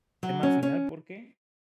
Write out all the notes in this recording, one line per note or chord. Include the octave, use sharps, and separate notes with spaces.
F#3
C#4
C#4